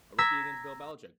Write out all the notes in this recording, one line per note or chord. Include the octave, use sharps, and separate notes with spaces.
A#5 E6 G#6 B6